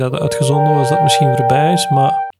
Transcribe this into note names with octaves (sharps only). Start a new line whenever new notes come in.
A#4 D5
G5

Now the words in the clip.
dat het uitgezonden was, dat misschien voorbij is. Maar